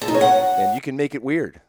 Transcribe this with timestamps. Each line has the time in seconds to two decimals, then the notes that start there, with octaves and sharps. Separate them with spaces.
0.02 A4
0.08 D#4
0.14 C#5
0.21 F#5